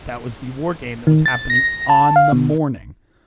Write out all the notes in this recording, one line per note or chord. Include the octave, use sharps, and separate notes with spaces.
D#3
A6
A#6
A5
F5
B2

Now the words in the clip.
That was the war game that was happening on the morning